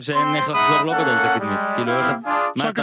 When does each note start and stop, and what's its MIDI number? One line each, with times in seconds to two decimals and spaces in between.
0.14 0.45 60
0.14 0.45 84
0.54 0.80 56
0.54 0.80 63
0.54 0.80 76
0.54 0.80 78
0.54 0.80 83
0.54 0.80 87
0.90 1.36 58
0.90 1.36 61
0.90 1.36 69
0.90 1.36 78
1.39 1.80 55
1.39 1.80 56
1.85 2.13 60
1.85 2.13 64
1.85 2.13 67
1.85 2.13 77
2.25 2.47 62
2.25 2.47 65
2.25 2.47 68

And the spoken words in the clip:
שאין איך לחזור לא בדלת הקדמית כאילו איך אה, מה אתה.